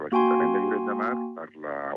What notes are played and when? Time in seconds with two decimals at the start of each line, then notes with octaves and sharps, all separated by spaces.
0.12 A#3 F#4 G5 G#5 C6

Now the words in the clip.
l'Ajuntament de Lloret de Mar, per la